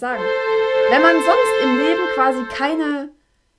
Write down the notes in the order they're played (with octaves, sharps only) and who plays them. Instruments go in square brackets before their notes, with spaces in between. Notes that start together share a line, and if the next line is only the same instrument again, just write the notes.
[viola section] A4 C5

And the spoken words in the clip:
sagen? Wenn man sonst im Leben quasi keine